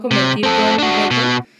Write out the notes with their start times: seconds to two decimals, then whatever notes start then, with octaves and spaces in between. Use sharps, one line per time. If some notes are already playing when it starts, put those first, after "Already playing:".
0.11 C3
0.43 C4 A4
0.79 D4 F#4
1.11 B2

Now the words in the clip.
convertir todo en un reto